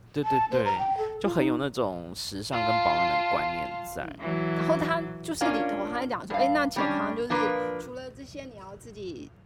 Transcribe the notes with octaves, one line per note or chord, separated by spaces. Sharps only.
A5
C5
A#5
G5
A4
F4
D#4
F4 A5
E3 F#3
A#3 C#4 D4 F4
G2 F5
G3 C#4 D4
F3 A#3 D4 B4